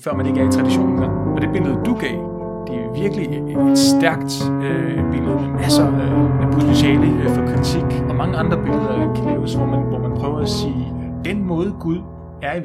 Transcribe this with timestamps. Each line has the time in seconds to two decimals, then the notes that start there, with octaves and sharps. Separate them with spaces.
0.12 G2 C4
0.40 G2
0.69 F#3
0.98 G#1
1.27 D#3
1.55 F#3
1.83 A3
2.11 F3
2.40 A3
2.69 A3
2.97 D3
3.27 D3
3.55 C#3 C#4
3.83 C#3
4.12 C#3
4.40 C#3
4.69 E3
4.98 E2
5.26 C#3 D4
5.54 F1
5.69 D4
5.83 C#3
6.11 F1 D4
6.40 C#3
6.54 D4
6.68 E2
6.97 B2
7.26 B3
7.55 C#2
7.83 B2
8.12 B2
8.40 G#3
8.68 A3 D4
8.97 B1 D#4
9.25 E3 D4
9.54 B1 C#4
9.83 A3
10.11 B1
10.39 E2 G#3